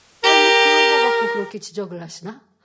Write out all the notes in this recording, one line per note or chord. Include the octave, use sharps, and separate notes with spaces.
G4 A#4